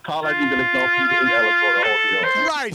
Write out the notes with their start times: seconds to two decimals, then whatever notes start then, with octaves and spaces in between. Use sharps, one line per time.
0.24 F4
1.83 A4
2.24 C5